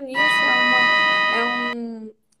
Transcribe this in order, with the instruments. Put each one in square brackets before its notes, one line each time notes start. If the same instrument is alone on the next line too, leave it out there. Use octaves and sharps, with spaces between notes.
[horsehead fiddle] D#5 B5